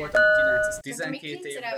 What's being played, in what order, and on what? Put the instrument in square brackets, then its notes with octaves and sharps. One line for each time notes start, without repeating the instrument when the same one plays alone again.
[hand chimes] D#5 F#6